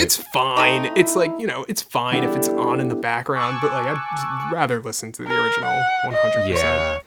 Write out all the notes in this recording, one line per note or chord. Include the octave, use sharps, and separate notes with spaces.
A3 C4 D#4
E4
G3 B3 D4 E4 G4 A4
G#5 A5 C#6 D6 E6 F#6
A#4
F#5
D#5
C#5